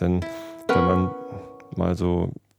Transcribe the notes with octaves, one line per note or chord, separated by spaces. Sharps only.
E4
B3 C#4 A#4 B4